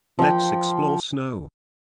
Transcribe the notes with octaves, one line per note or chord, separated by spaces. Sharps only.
F3 G5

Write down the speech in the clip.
let's explore snow.